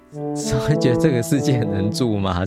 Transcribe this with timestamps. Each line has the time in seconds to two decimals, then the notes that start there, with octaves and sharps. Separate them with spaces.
0.14 D3
0.44 A3
0.74 E3
1.33 D3
1.63 E3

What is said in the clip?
所以觉得这个世界能住吗？